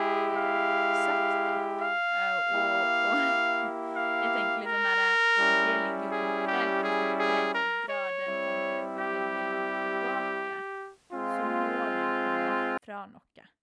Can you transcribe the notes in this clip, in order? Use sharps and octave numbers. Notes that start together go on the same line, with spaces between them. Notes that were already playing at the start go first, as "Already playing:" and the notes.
Already playing: G#3 E4 G4 G#4
F5
F5
A#3 E4 G4
F5
A#4
G3 C#4 E4
G#4
G4
G#4
G#4
A#4
C#5
G3 C4 E4
G4
G#3 C4 F4